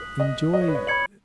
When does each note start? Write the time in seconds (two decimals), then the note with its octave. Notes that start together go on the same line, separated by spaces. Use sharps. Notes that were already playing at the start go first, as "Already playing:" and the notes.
Already playing: D#6 F#6 B6 F#7
0.20 D#5
0.53 D#5
0.61 C#5
0.68 B4
0.75 C#5
0.87 C#5 B5 G#6 C#7 F#7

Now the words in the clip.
enjoy